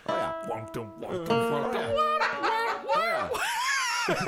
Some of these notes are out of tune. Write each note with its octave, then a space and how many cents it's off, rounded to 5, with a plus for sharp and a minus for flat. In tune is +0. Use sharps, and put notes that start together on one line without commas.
E4 -10
A#3 -15
C#4 +45